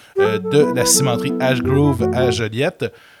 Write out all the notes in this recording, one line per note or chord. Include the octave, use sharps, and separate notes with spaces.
G4
F#3 A4
A4
B3 E4 B4
B4
F#3 A4
B3 E4
F#2 G4
E4
E3 A3 F#4
F#4